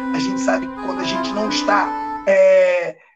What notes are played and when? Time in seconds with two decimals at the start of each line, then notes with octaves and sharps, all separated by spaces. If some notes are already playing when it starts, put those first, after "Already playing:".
Already playing: C4 B4
0.77 G#4
0.96 D4
1.01 E4
1.14 F4
1.24 G#4
1.36 C4
1.43 C5
1.48 D4 B4
1.84 A4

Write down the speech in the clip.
A gente sabe que quando a gente não está é,